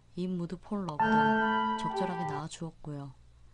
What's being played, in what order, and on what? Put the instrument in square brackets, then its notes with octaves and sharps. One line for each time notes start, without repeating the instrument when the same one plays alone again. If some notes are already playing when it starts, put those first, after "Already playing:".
[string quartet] A3 F6 G6 [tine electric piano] A5
[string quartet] B5
G4